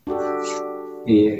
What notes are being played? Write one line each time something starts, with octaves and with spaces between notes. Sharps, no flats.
D4 F#4 G4 A4